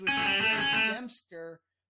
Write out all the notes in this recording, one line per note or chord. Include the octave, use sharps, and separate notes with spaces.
C#4
A3
G3
A3
D4
C#4
A3